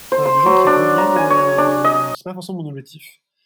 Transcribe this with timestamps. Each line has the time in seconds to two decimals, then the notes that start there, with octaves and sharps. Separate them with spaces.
0.12 C5
0.26 C6
0.46 F#3
0.67 D4
0.98 A#5
1.16 G#5
1.30 C#5
1.58 D4
1.84 D#5